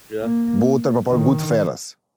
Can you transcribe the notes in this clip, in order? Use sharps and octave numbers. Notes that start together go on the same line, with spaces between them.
A#3
D#3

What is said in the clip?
Ja, Botar pa pa Goodfellas.